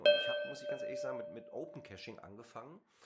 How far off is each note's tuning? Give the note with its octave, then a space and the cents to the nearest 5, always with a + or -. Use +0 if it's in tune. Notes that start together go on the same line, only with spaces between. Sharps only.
D5 +10
D5 +5